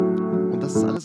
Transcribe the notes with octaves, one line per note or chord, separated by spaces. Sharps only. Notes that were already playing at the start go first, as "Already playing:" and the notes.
Already playing: A2 F#3
F#3
A2